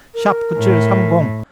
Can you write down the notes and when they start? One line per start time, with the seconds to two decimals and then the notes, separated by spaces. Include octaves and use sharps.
0.14 A#4
0.58 A2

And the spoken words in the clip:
샵 9730